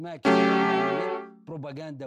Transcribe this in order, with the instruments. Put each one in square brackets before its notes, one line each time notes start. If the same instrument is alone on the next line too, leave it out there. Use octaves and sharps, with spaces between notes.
[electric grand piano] F#3 A3 C#4 [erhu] G4